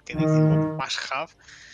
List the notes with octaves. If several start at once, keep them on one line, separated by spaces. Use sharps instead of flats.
D#3